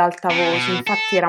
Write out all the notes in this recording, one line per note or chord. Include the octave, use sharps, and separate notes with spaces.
C3
B2
A4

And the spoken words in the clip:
alta voce, infatti era